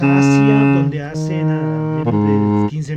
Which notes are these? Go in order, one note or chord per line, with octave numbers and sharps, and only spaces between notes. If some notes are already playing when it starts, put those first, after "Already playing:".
C#3
D#3
A#2
G#2